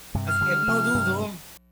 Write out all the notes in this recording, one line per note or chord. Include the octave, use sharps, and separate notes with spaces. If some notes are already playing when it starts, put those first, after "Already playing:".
G2 C3
F6
D3 G3
C3 F3
G2 C3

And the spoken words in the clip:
Así que no dudo